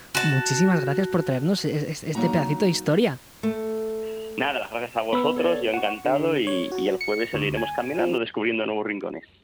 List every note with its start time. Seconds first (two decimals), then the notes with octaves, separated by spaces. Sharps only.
0.15 F#4 A5
2.15 F#3 A#3 D#4 F#4 A#5
3.43 A3
5.13 B3 B5 E6
5.36 A4 C#5 D5
5.74 F#5 C#6
6.05 D3
6.47 C#5
6.72 F#4
7.01 C#7
7.34 D2
7.57 G#5
7.99 F3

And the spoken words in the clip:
muchísimas gracias por traernos este pedacito de historia. Nada, las gracias a vosotros, yo encantado y, el jueves seguiremos caminando, descubriendo nuevos rincones.